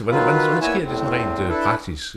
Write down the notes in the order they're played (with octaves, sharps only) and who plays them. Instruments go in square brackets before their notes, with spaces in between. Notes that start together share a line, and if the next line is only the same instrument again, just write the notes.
[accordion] D#3 F#3 F4 B4
A#2 B3 E4 C#5 G#5 E6
E2 A2 C4
D4 E4 A4 B4